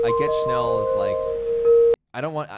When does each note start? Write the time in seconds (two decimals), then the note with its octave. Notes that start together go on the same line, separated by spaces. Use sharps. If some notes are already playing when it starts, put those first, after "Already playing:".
Already playing: A#4
0.08 C6
0.28 D#5
0.47 C6
0.67 C5
0.87 C5
1.06 D#5
1.26 A#4
1.46 A#4
1.65 A#4